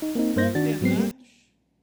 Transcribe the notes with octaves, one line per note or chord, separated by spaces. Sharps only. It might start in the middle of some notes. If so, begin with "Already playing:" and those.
D#4
A#3 C4 D#4
G2 A#3 C5 G6 A#6
D#3 D4 F#4 A6
G#2 F#3 G#3 B3 C4 C7
G3 A3 A#3